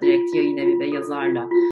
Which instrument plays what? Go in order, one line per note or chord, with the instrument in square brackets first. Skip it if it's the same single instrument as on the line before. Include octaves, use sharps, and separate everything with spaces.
[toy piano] F4
F4
F4
A4
F4
F4